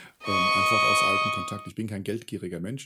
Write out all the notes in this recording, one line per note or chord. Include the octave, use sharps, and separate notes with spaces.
D#5 C#6